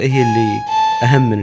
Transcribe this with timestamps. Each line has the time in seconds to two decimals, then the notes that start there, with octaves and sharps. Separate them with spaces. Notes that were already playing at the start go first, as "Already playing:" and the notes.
0.12 G#5
0.68 A5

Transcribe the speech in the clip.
هي اللي أهم من